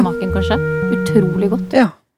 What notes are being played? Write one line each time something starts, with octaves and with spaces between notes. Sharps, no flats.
B3 A#4
E2
D#3
F#3
D#3
F#3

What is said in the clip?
smaken, kanskje. Utrolig godt. Ja.